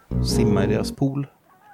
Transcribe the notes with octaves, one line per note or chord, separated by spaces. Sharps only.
B1
B1 C#3 G#3 A#3